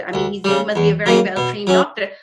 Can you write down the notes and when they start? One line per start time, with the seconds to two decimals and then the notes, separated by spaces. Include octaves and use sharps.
0.14 D2
0.44 C#3 G3
0.76 E2
1.06 C#3 F#3 A#3
1.37 B2
1.67 F#3 C#4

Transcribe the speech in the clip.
I mean he's, he must be a very well trained doctor.